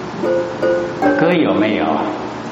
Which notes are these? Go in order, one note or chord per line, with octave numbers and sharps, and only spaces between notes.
F4 A4 C5
F4 A4 C5
D4 G4 A#4 C#5 G5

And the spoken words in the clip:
哥有没有？